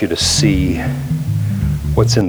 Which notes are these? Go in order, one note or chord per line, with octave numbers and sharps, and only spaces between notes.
E1
D3
D2
B3
C#3
D#3
G#2
G3
D2
D2
A#2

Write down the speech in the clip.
you to see what's in